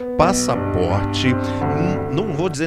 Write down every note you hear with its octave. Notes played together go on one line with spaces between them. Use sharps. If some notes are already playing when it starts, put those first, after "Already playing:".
Already playing: B3
B1
G2
G2
C4
D2
D2